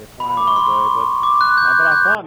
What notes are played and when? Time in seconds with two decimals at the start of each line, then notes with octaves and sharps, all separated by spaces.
0.20 B5
0.37 D6
0.47 C#6
0.56 C6
0.67 C#6
1.23 D6
1.41 F#6
1.58 G6
1.92 G6